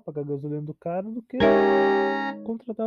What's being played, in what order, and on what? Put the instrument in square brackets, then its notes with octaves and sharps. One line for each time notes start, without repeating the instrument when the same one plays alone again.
[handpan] G#3 D#4 C#5 [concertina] C#4 A#5 [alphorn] G4 [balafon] A#4 E5